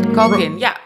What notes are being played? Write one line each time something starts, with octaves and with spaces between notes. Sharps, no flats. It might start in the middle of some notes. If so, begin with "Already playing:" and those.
Already playing: G#2 F#3 A#3
C#6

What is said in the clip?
Culkin, ja.